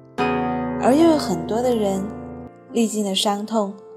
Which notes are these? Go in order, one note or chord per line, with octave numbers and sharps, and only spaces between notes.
E2 C#3 F#4 G#4 D#6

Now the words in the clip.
而又有很多的人，历尽了伤痛，